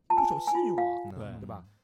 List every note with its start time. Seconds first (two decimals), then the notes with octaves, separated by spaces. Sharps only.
0.10 F4 A5
0.17 G#5
0.32 B4
0.47 G#5
0.55 F4
0.77 F4 F5